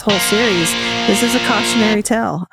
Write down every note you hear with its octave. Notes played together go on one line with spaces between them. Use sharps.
F3 A#3